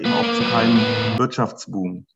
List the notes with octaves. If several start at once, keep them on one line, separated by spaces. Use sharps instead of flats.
A#3 B4
A#3 A#4
F#3 B4
A#3 A#4
A2 B4
A#3